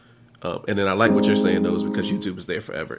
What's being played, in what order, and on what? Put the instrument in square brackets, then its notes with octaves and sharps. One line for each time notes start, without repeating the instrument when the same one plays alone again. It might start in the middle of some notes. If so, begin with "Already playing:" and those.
[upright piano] G3 G#3 C4 D#4